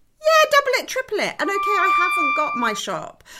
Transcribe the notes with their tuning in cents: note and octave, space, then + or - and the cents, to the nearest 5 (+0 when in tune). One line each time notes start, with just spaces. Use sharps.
D6 +10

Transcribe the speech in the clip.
Yeah, double it, triple it. And okay, I haven't got my shop,